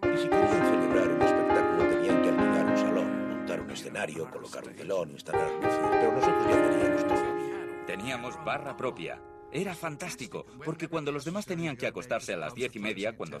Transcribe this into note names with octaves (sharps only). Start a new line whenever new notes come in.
D4 F4
D#4 G4
G4
F4
C4 D#4
D4 F4
D#4 G4
F4 G#4
D4 F4
C4 D#4
G#3 C4
C4 D#4
G4 A#4
D#4 G4
G#4
D#4 G4
F4 G#4
D#4
D4 F4
D4 F4
F4 G#4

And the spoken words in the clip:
Y si querían celebrar un espectáculo tenían que alquilar un salón, montar un escenario, colocar un telón, instalar luces, pero nosotros ya teníamos todo. Teníamos barra propia. Era fantástico, porque cuando los demás tenían que acostarse a las diez y media, cuando